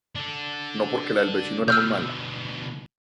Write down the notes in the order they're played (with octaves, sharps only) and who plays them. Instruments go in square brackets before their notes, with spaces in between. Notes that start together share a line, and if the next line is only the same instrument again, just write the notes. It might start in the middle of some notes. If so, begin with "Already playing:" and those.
[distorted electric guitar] D4 A4
[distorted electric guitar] B2 D3 [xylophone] E6 F6 G6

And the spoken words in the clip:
no porque la del vecino era muy mala.